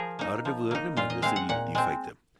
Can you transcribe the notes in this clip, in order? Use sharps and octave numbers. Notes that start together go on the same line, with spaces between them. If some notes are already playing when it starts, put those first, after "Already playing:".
Already playing: F3 G#4 A#4
A#3 D#4
F3
A#3 D#4
A#2 F4
D#5
G#3 C4 F5
F#5
A#2 F#5
G#3 C4